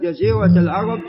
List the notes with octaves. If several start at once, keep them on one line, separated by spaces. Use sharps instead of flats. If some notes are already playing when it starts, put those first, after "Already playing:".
A2
F#2
G#2
F3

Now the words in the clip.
جزيرة العرب